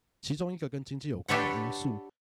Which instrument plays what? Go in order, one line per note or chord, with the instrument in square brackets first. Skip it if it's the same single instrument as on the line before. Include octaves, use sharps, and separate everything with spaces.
[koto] D4 G4 A4 B4 C#5 F#5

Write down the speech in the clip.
其中一个跟经济有关的因素，